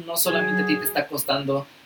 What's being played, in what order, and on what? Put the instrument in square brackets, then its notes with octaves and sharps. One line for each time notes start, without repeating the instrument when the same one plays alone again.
[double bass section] F#3 [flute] G#4